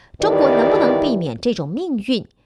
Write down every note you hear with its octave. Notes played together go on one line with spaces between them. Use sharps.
E2 G2 D#3 E4 G4 D5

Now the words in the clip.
中国能不能避免这种命运？”